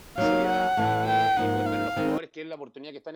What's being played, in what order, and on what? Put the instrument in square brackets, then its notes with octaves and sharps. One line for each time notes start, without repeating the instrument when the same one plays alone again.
[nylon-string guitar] F#3 A#3 D#4 [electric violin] F5
[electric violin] F#5
[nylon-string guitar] A2 E3 A3
[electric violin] G5
[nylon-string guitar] G#2 F3 A#3 D#4 [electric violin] F#5
[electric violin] F5
[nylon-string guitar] D#3 G#3 C4 D#4